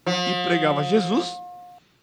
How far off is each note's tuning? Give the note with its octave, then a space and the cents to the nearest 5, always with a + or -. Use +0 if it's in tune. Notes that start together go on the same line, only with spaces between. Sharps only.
F3 +40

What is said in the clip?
e pregava Jesus.